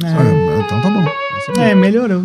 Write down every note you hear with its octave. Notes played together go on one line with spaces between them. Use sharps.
A4
G#4
C#5
B4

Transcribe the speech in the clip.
É. Ah, então tá bom. É, melhorou.